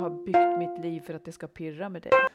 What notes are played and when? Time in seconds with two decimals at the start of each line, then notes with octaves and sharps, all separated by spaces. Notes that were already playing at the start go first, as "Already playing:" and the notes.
Already playing: F4
0.34 F4 F5
2.12 C5